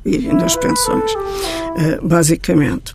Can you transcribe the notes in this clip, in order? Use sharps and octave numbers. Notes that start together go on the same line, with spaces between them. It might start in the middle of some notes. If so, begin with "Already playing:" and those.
E4
B4
A4
G4
E4